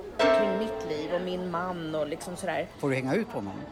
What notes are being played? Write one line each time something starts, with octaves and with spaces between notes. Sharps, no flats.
C4 D4 A4 A#4 C5 E5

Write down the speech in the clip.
kring mitt liv och min man och liksom sådär. Får du hänga ut honom?